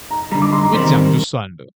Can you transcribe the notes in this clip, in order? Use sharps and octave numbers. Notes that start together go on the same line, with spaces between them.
A#5
D2 D3 G3 A#5
D6
C6
A#5
C2 C3 D#3 G3 C4